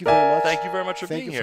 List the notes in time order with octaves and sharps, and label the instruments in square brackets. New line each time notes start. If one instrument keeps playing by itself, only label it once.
[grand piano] A#4 D5 E5 G#5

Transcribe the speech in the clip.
you very much. Thank you very much for Thank being you here.